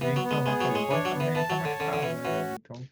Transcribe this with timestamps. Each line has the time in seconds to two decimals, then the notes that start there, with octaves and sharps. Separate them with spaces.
0.01 E3 B3
0.16 F#3
0.24 B3
0.31 G#3
0.46 G#3 G#4
0.61 F#3
0.68 C#5
0.75 G#3
0.90 E3 D4
1.05 F#3
1.13 B3
1.20 E3
1.35 E3 A5
1.50 F#3
1.58 C#5
1.65 D3
1.80 D3 C#4
1.93 D3
2.02 E3 C#4
2.24 E3 F#4